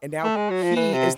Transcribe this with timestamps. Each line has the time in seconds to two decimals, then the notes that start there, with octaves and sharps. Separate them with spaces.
0.24 A3
0.37 G#3
0.50 F#3
0.63 F3
0.76 E3
0.93 C3